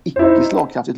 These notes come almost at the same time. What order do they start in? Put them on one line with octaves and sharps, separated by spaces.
C5 E4 D#4